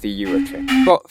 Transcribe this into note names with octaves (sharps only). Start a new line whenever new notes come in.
C#4
C4